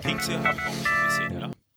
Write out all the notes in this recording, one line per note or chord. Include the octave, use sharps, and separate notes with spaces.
C#3 F3 A3
E5 F#5
E5 F#5
E5 F#5
D5 E5